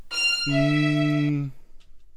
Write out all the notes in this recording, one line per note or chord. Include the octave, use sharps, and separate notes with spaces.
F6
E5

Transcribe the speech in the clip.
음,